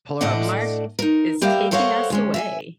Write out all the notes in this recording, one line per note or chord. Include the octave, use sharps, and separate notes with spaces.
A2 A3 D4 D5 D#5 F#5
D#4 A#4
G3 G4 A#4 E5 F5
A4 A#4 C5 C#5 F5 F#5
D2 G#3 C#4
E5 F5 G#5